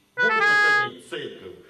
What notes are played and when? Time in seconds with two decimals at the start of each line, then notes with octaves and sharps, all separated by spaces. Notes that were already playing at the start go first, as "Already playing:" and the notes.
0.18 B4
0.29 A4
0.40 G#4